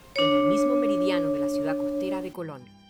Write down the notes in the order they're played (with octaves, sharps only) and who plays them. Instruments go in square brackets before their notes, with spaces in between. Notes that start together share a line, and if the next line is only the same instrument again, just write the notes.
[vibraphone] D4 C#5